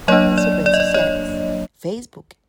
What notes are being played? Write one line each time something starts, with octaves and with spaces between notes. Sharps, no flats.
F#3 A#3 D4 C#5 D#5
D5
D5
D#5
D5
C#5 D#5